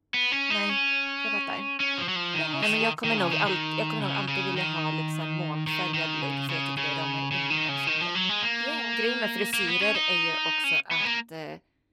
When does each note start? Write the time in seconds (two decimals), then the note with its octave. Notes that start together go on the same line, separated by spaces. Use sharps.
0.14 B3
0.32 C#4
0.50 D#4
0.69 C#4
1.80 C#4
1.98 F3
2.09 F#3
2.16 F3
2.34 D#3
2.53 C#3
2.62 D#3
3.04 D#3
3.18 C#3
3.31 D#3
3.46 D#3
4.00 C#3
4.28 C#3
4.56 D#3
5.67 D#3
5.94 D#3
6.22 C#3
6.49 C#3
6.77 C#3
7.31 C#3
7.50 D#3
7.69 C#3
7.87 D#3
8.01 F3
8.15 F#3
8.29 G#3
8.42 A#3
9.53 A#3
9.67 B3
9.80 C#4
9.95 D#4
10.64 C#4
10.91 B3
11.00 G#3
11.05 A#3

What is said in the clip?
Nej, jag fattar. Jag har Nej men jag kommer, nog allt, jag kommer nog alltid vilja ha lite så här månfärgad lugg för jag tycker det ramar in mitt ansikte. Ja. Grejen med frisyrer är ju också att eh,